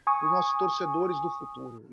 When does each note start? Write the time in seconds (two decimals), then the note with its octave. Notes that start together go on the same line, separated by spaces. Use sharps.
0.07 G#5 C#6 D#6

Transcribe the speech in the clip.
os nossos torcedores do futuro.